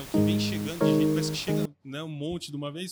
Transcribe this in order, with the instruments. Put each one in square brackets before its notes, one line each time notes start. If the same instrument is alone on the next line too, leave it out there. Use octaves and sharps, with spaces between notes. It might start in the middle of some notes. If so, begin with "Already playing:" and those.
[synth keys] G#2 D#3 G#3 D#4
D#3 G#3 D#4 A#4 C#5
D#3 G#3